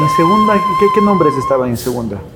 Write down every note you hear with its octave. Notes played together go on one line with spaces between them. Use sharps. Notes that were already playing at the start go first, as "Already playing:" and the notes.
Already playing: C6